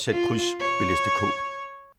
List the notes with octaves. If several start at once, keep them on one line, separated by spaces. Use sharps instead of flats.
F4
C#5